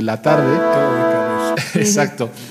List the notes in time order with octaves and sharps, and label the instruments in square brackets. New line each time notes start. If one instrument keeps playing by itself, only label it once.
[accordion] A3 B3 E4